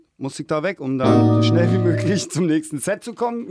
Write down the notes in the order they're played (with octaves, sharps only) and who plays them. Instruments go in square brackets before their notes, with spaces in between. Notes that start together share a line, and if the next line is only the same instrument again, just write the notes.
[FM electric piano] A2 A#3 D#4 F#4 D5 D#5